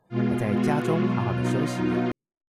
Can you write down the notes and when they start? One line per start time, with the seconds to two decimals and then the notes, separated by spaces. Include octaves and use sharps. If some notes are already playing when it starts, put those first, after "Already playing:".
0.09 B2 G#3 F4
0.53 F#4
0.95 B2 F#3 F4
1.39 D#4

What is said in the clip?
还在家中好好的休息耶。